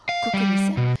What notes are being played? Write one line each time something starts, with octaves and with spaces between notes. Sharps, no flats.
F5
G3
B2